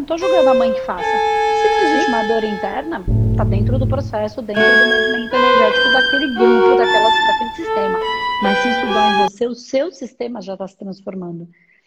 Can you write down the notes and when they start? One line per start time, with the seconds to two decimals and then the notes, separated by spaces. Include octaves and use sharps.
0.21 C5
0.99 A4 G#5
3.07 F#1 A2
4.56 A3 F#4 G#6
5.33 B4 C5
5.74 G6
6.38 F#4 A#4
6.85 A5 A6
7.62 A4
8.04 B5
8.41 B4 G5
8.86 G4 G#5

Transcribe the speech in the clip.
Não tô julgando a mãe que faça. Se não existe Sim. uma dor interna, está dentro do processo, dentro do movimento energético daquele grupo, daquelas, daquele sistema. Mas se isso dói em você, o seu sistema já está se transformando.